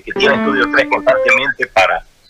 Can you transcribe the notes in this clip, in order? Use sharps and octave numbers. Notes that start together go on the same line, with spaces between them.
G3
A3
A3
D4
D4
C4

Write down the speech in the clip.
tiene Estudio 3 constantemente para,